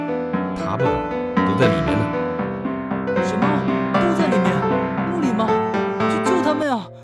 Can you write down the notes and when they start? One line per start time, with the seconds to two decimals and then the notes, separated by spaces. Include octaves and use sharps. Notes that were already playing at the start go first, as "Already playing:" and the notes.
Already playing: E3 D4
0.08 B3
0.33 F#2
0.60 E3
0.80 B4
0.84 D4 A4
1.11 B3
1.37 F#2
1.62 E3 B4
1.87 D4
2.13 B3
2.39 C2
2.65 C3
2.91 C2
3.07 B4
3.16 F#3 C5
3.42 C2
3.68 C3
3.94 C2 D5
4.19 F#3
4.32 C5
4.45 C2
4.62 A4
4.71 C3 B4
4.98 C2
5.23 F#3
5.48 A2 A4
5.74 G3
6.00 A2
6.26 C4 A4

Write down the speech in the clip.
他们啊，都在里面呢。什么？都在里面？墓里吗？去救他们啊！”